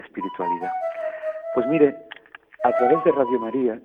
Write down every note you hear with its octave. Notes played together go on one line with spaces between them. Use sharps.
B5
A#5
F#5
E5
E5
D#5
D#5
E5
D#5
E5
F#5
C#6
B5
B5
B5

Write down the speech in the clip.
espiritualidad. Pues mire, a través de Radio María